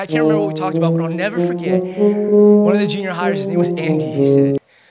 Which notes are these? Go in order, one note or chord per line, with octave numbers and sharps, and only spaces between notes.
D#3
E3
F3
F#3
G#3
G#3
G3
F3
D#3
C#3